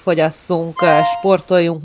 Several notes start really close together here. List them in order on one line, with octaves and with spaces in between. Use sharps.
C6 F5 A#5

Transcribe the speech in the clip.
fogyasszunk, sportoljunk